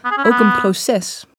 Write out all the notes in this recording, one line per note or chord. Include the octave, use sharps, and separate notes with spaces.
B3
G#4
C#4
E4
B3